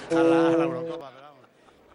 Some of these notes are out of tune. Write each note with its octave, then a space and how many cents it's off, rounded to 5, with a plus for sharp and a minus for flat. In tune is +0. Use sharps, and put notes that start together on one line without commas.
E3 +5